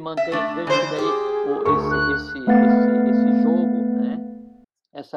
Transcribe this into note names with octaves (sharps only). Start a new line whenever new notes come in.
E5
A3 D4
D3 E3 C5
F4 G4 G#4
D2 A#4 C#6
F#6
A3 B3 B4 F5 F#5 A6